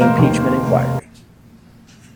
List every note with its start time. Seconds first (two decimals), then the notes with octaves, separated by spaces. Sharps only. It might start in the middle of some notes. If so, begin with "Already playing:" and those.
Already playing: F1 A#3 A#4 C5
0.18 D#2 D#3
0.64 F1